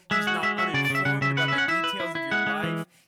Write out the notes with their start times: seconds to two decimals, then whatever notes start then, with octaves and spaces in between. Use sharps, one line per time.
0.11 G#3 E5
0.27 F#4 F#5
0.43 G#3 E5
0.58 F#4 E5
0.74 C#3 D5
0.85 D5
0.90 C#3 E5
1.05 C#3 F#5
1.21 C#3 E5
1.37 B4 F#5
1.48 E5
1.53 C#4
1.58 F#5
1.68 E4 E5
1.84 B4
2.00 E4
2.15 E4
2.31 G#3 F#5
2.47 G#3
2.63 E3